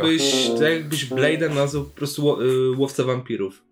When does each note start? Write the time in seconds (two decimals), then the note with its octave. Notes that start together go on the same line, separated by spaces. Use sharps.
0.19 C#3
0.31 C3
0.44 A#2
1.11 C3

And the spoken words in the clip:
Jakbyś, tak jakbyś Blade'a nazwał po prostu y, łowcę wampirów.